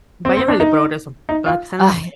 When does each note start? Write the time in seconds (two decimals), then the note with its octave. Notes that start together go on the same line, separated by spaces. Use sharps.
0.25 C4
0.37 C4
0.48 D4
0.60 D#4
1.29 D#4
1.46 F4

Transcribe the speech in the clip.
Vayan al de Progreso, para que la Ay, playa.